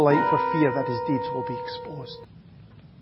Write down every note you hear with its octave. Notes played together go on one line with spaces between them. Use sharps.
A#4 B4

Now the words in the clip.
light for fear that his deeds will be exposed.